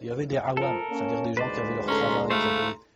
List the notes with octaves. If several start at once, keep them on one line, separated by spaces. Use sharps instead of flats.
F3 A4 A#4
A#3 C#4
D2 G#2 G#3 B4 C5 D5
C#4 A4 A#5 C6
A3 C5 F5 B5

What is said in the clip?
Il y avait des awam, c'est-à-dire des gens qui avaient leur travail, qui avaient